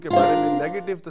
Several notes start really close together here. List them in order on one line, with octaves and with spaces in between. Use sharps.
F4 F5 C5 D4 A#4